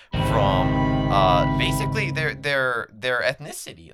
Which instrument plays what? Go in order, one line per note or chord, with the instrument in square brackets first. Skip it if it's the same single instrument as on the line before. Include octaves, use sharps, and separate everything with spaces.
[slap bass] G#1 [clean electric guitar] C#2 C4 [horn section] C3 D#3 B5